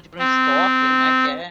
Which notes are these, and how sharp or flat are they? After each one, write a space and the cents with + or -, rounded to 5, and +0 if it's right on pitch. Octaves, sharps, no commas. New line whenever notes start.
C4 -15